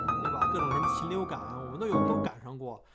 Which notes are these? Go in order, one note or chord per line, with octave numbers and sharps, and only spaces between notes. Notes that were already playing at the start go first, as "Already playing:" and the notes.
Already playing: E1 D#2 D#3 E6
D#6
E6
D#6
D6
C#6
D6
G#1 G2 D#3 G#3 C#4 C#6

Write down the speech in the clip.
对吧？各种什么禽流感，我们都有都赶上过。